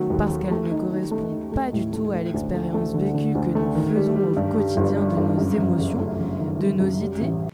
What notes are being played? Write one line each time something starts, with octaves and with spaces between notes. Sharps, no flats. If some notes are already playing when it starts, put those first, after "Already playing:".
Already playing: D#3 F#3 A3
D#2
F#3
A3
D#4
D#4
A3
D#4
A3
A2
A3
A3
D2
A3
A3
D3
D3
D2
A3
D#3
G3
G3
G2
G3
G1
G3
G1
F#2
F#1
F#1
A3
F#1
D#3
F#2
F#2
G3
A1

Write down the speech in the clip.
parce qu'elle ne correspond pas du tout à l'expérience vécue que nous faisons au quotidien de nos émotions, de nos idées